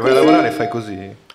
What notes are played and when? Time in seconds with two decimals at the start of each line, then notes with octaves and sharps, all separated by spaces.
0.06 G4
0.12 E5
0.17 A#4
0.23 D#4
0.28 F5